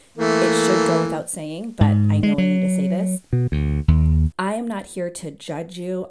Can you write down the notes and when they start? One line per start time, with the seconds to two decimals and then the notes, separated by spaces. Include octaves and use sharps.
0.18 E3 A3 A#3
1.81 G#2
2.23 G#3
2.38 F#3
3.33 B2
3.52 D2
3.88 D#2